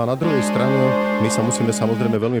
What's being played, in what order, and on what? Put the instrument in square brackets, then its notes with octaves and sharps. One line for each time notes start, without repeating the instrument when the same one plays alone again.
[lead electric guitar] G#3 [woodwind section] D4 F#4 C5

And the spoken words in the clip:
a na druhej strane my sa musíme samozrejme veľmi